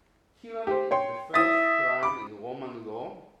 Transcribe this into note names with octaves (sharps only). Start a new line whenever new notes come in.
G4 C5
C#5 G5 C6
E4 E5 D#6 A6
B5 D6